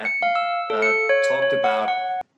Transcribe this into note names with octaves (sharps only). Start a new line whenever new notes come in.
C#7
F5
E6
A4
C#7
C#5
C#5
F#5
F#5